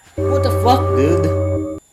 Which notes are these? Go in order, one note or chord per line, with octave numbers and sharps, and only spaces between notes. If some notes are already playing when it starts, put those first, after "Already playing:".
F#2 D#4 G4 C#5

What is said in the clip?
what the fuck, dude?